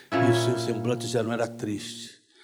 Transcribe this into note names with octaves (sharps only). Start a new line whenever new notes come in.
A#2 C#4 E4